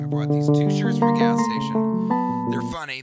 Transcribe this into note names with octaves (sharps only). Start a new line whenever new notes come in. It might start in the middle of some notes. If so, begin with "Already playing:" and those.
Already playing: B2 D3
D3
D3
D3
G3
A#3
A#3 A#5 C6
A#3
A3 A#5 C6
C#3
A3
F#3
B3 A5 B5
A#2
A#2